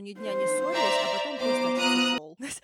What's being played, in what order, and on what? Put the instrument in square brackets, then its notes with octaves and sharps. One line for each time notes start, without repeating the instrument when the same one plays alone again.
[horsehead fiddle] C5
[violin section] D5 E5 A#5
[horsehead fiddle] B3 A#5 [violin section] C5 D6
[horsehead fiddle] B3 F4 [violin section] A#5 D#6 F#6